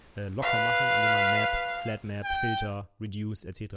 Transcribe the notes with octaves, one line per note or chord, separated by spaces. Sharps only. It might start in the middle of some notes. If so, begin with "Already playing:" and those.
B4 F5
G5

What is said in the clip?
äh, locker machen, indem man Map, Flatmap, Filter, Reduce etc.